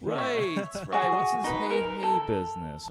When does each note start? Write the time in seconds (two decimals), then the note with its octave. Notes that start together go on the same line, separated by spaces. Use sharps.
0.18 C#5 E5
0.92 F#4 G#4
1.44 D#4 B4
1.70 A#4
2.03 A4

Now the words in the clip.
Right, right. What's this hey hey business?